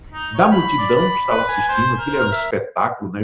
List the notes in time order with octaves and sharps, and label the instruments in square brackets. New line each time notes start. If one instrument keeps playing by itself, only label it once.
[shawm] D#4
C#5
B5
D5
B5
B4
G#5
C5
A#4
A#4
E5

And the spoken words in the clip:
da multidão que estava assistindo. Aquilo era um espetáculo, né?